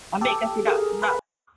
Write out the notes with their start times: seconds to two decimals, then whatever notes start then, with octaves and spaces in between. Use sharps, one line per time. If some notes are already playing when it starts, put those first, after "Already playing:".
0.21 G4 A4
0.66 G#4 A#4
1.02 B4